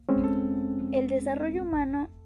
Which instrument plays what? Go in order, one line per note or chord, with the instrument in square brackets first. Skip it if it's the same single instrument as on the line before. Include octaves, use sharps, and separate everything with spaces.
[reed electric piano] G#3 C4 C#4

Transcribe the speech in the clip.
El desarrollo humano